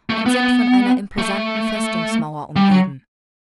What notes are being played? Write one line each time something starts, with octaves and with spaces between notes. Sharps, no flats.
A3
B3
A3
G3
F#3